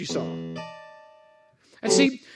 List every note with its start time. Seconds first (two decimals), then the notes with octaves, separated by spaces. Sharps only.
0.10 E2
0.56 D5 D#5 A5
1.86 D3 F#3 G3 A3 B3 G4